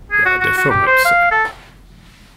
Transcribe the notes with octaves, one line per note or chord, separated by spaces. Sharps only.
G#4
F#4
F#4
F#4
G4
C5
F5
A4